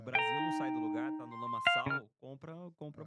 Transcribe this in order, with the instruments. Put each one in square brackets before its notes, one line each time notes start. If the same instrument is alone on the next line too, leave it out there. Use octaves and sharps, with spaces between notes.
[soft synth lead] A4 [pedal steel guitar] G5 A#5
[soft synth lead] D#4
C6
[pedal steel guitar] F5
C#3 F6